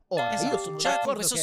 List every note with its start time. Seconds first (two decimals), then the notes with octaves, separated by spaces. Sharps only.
0.17 D5 F5 A5
0.51 G4
0.85 D5 F5 A5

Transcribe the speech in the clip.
Ora, Esatto, io sono già con d'accordo questo che...